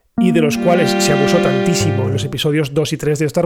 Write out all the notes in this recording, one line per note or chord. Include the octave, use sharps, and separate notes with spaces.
A#3
G3 F4 G4
G#2